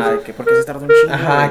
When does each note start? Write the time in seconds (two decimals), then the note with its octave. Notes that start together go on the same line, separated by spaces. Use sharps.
0.04 G#4
0.47 A#4
0.89 A#4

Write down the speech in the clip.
Ajá, que ¿por qué se tarda un chingo? Ajá, güey?